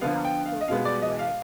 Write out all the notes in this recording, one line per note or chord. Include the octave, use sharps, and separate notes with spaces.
D3 F3 B3 F5
G5
F5
D#5
B2 G#3 B3 F5
D5
D#5
F5